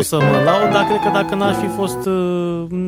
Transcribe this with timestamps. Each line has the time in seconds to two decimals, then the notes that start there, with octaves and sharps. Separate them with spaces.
0.20 D3 G#3 B3 C5
0.33 D5
0.47 E5
0.61 C3 E3 G#3 F5
0.71 G#5
0.81 A5
0.92 A5
1.02 E3 B3 G#5
1.43 A2 F3 B3
1.84 B2 B3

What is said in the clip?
Ploiești. să mă laud, dar cred că dacă n-aș fi fost, uh,